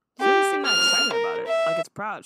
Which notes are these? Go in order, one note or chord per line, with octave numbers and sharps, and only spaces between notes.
G4
F6
A#4
E5